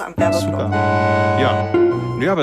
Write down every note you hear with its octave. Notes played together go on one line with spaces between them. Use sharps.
G2 D4 E5
A2 G#3 F#5
F4
B1 C6